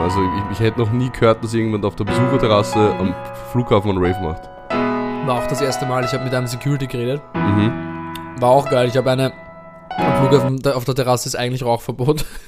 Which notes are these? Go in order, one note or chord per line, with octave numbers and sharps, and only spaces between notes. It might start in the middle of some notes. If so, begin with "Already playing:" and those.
Already playing: E2 B2 A#3 F#5 A#5
B5
A#2 F#3 B3
G#5
F#5
B2 G#3 B3 E5
D#5
E5
F#5
E5
F#2 E3 B3
E5
F#5
F#2 D#3 F#3 B3 G#5
A#5